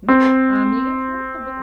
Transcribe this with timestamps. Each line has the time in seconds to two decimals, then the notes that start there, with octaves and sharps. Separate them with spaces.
0.08 C4